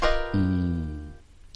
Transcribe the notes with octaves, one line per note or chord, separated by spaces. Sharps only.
F4 G4 A#4 B4 D#5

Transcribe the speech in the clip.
Mm,